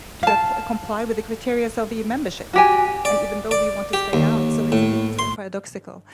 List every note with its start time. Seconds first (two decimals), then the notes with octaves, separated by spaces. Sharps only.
0.23 F5 A5
2.53 F#4 G4 G#5
3.05 D5
3.51 D5
3.93 G4
4.13 D#2
4.72 A2
5.19 C6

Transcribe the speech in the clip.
to comply with the criteria of EU membership. And even though we want to stay out, so it's a bit uh, paradoxical.